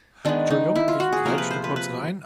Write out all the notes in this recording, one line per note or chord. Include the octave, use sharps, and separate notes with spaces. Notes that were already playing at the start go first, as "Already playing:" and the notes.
D#3 G#3 B3 D4
D#4
E4
F4
F#4
G#4
C3 F3 A#3 A#4
B4
C5
B4
B4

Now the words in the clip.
Entschuldigung, ich greitschte kurz rein.